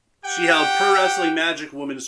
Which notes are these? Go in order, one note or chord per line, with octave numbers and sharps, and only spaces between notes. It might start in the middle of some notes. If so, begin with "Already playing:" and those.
G4 F#5 G5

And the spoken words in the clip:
she held Pro Wrestling Magic Women's